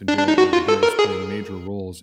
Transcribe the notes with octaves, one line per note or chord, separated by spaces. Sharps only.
D4
D4
D#4
F#4
F4
A4
A#4
G#4